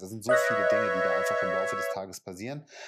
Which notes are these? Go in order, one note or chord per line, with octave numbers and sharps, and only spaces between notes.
B4 C#5 D#5 E5 F#6 A#6